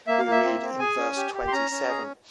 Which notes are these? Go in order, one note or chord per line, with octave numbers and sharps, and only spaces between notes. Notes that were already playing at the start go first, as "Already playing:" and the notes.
A#3 E5
F5
A#3
E5
C4
C4
G#4 G#5
C#4
G4
G4
C6
C#4 A#5
C#4
G#4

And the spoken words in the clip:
We read in verse twenty-seven.